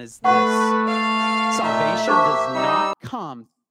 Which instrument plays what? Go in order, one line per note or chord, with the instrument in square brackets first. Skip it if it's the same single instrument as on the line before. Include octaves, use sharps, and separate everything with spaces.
[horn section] A3 [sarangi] B4 [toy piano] F#5 C#6
[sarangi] F5
[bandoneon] A#2 D#4 F4 [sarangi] E5
[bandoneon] A#3 G4 [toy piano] C5 A5 C#6
[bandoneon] G3 E6 [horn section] D#4